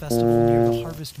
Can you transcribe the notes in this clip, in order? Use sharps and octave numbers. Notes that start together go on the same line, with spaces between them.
A#2